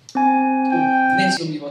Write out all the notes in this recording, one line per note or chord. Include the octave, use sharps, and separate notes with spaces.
C4 G#5
G5